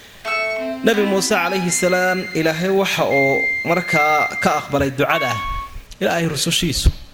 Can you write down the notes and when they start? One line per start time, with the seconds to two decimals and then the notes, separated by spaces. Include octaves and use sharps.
0.25 A3 C#6 E6
0.58 C4
0.94 B3 C4 E4
1.31 G#5
1.69 C7
3.11 C7
5.10 C#6